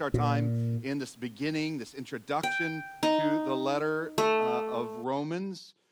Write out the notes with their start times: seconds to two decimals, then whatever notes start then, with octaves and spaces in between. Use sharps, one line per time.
0.14 A#2
2.43 G5
3.03 D#4
4.18 A3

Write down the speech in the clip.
our time in this beginning, this introduction to the letter uh, of Romans